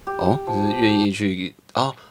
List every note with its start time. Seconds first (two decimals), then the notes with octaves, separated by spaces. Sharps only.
0.07 G4
0.47 F3